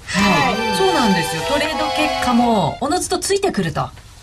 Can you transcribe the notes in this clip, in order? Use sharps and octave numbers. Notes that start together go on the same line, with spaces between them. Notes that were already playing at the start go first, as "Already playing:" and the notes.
D#5 B5 C6 D6 E6
G4 B4 G5 A5 G6
B4 E5 G#5 A#5
C4 C5 E5 F#5 G#5 C#6
F5